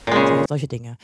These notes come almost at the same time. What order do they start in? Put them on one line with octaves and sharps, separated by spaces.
A#2 G#3 C#3